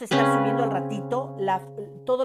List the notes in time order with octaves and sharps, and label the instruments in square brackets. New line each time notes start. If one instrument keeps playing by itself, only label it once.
[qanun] C#3 C4 C#4 B4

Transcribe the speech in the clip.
a estar subiendo al ratito todo